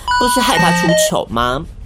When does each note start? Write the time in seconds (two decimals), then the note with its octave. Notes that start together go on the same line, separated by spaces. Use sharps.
0.08 B5 F#6
0.55 F3 A5 A#6
0.89 D#5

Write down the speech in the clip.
不是害他出糗吗？